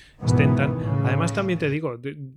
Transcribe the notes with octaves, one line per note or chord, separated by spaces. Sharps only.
C#2 G#2 B2 D#3 E3 B3
A2 C#3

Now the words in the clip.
estén tan. Además, también te digo,